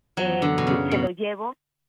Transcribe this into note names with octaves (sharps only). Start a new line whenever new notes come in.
F#2 E3 F#3 B3
D3
B2
C#3
B2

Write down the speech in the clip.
Eh, y se lo llevo